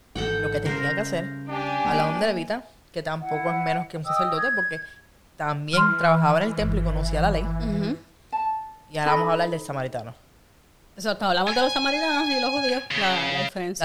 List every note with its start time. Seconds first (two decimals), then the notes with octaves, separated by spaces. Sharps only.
0.15 G#1 G#2 E3 A4 F#5 G5
0.65 C#3 G3 A#4 C5
1.48 D4 G4 G#5
1.85 G3 A#3 B3
3.20 E4 F#5
4.05 D#5 G5 D#6 E6
4.39 G#6
5.73 E3 C6 F6
6.59 G1
8.32 A5
9.05 D#4 A4 D#5 B5
11.49 G#5
12.91 C#3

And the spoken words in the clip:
y lo que tenía que hacer. Habla de un levita, que tampoco es menos que un sacerdote, porque también trabajaba en el templo y conocía la ley. Y ahora vamos a hablar del samaritano. Exacto, hablamos de los samaritanos y los judíos, la, la diferencia